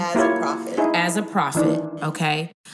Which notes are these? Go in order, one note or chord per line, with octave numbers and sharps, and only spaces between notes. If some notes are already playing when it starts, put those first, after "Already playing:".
A#3 E4 F4 G4 C#5
D#4 E4 G#4
D#3 E3 D4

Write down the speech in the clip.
As a prophet. As a prophet, mm-hmm. okay?